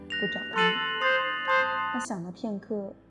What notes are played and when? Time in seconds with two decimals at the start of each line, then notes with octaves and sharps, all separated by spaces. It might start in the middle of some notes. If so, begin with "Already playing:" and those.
0.10 F#6 A#6 F7
0.56 A4 C6 F#6 C7 D#7 F#7
1.01 C5 D#6 A6 C7 F7
1.48 C5 A5 C6 D#6 F#6